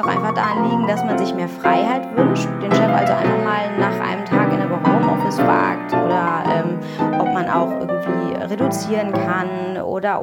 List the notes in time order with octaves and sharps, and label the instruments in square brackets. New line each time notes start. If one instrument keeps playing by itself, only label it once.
[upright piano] C3 F3 A#3 C#6
C#6
C#6
C6
B5
C3 F3 A#3 A#5
A#5
B5
F#5
F#3 A3 C4 F4
F#3 A3 C4 F4 F5
C3 E3 G#3 B3 D#4
C3 E3 G#3 B3 D#4 E5
F5
F5
E5
B2 F#3 A3
B2 F#3 A3
C3 D#3 G3 B3 D4
C3 D#3 G3 B3 D4 B5
A#5
A#5
B2 F#3 A3 D4 F4
B2 F#3 A3 D4 F4 A5
A#5
C6
D#3 G#3 B3 D#4 A#5
D#3 G#3 B3 D#4 A5
G5
F#5
F5
F#3 A3 C4 E5
D#5
D5
F#3 A3 C4
A2 E3 G3
A2 E3 G3 C#5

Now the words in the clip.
auch einfach daran liegen, dass man sich mehr Freiheit wünscht, den Chef also einfach mal nach einem Tag in der Woche Homeoffice fragt oder ähm, ob man auch irgendwie reduzieren kann oder,